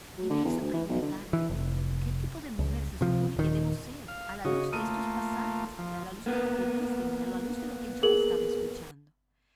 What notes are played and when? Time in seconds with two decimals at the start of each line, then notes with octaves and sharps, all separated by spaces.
0.17 F#3
0.30 D3
0.45 E2
0.61 D2
0.73 E3
0.89 B1
1.01 D3
1.33 E3
1.50 F1
2.59 C#2
3.01 C3 F3
3.36 D#1 D#3
4.08 F5
4.45 C#3 F#4 C#5 D#5
4.73 A3 A#3 F4 D#6 D#7
5.78 F3
6.26 A#3 B3
8.03 G#4 A#4 F#7